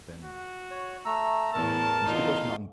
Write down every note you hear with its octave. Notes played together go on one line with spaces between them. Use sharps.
F#4
C#5
A3 A#5 E6
E2 A2 A#4 A5
E2 D#4 F4